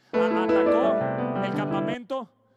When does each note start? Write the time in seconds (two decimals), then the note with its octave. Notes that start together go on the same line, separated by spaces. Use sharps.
0.13 A3 B4
0.31 E4 A4
0.48 E4 B4
0.66 E4 D5
0.83 G3 E5
1.01 C3
1.18 B3
1.35 G3
1.53 D3
1.71 E4